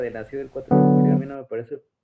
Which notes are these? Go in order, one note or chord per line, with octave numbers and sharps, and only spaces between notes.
D3 F#3 B3